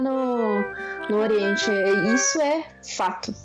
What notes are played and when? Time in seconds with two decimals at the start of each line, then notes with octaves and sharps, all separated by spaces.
0.11 B4 E6
0.32 B4
0.53 G4 G6
0.76 G4
0.97 E4
1.18 C#4
1.40 E4 G6
1.62 G4
1.82 G4
2.04 C#5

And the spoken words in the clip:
no, no Oriente. Isso é fato.